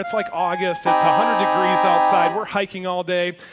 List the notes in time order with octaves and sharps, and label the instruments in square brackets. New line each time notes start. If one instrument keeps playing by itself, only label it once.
[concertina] F5
G#5
C4 D#4 G4 G#5 A#5 B5